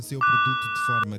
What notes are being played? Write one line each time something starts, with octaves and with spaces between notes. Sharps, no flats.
D6 F#6